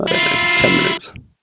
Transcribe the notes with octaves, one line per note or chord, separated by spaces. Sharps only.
E4 F4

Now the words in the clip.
I don't know, ten minutes.